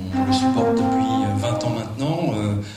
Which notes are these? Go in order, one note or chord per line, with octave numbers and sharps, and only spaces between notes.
C4
C4
C4
A#3
C4
D#4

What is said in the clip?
on, le supporte depuis 20 ans maintenant.